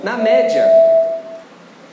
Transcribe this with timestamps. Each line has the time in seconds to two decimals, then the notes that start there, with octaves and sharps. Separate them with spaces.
0.17 E5